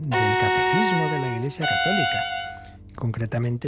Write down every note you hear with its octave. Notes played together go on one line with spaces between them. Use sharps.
F#4 A#5
F5 F#5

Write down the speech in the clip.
del catecismo de la Iglesia Católica. Concretamente